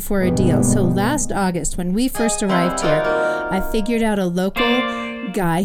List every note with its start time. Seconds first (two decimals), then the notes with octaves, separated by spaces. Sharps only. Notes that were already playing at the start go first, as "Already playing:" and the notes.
0.15 G1 D#2 B2 G3 G#3 B3
2.15 G#4 D#5 G#5
2.49 G3 C4 E4 C5 F#5
2.81 D#4 F4 F#4 A#4 D5 A#5
3.04 A#3
4.56 A#3 C5 D5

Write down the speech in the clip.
for a deal. So last August, when we first arrived here, I figured out a local guy